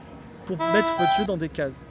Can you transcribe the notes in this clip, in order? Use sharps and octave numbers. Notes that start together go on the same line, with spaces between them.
E4
G5